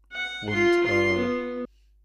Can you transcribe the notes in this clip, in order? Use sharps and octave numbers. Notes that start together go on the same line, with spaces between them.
F#5
F4 C6
F4 C6
B3